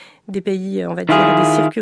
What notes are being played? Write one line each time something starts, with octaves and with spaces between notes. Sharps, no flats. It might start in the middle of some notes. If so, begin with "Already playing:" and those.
D#3 E4 F4 G#4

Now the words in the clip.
des pays, euh, on va dire, des circuits